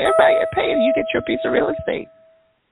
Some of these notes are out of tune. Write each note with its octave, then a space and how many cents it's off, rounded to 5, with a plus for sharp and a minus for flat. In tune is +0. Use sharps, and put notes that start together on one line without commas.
E5 -25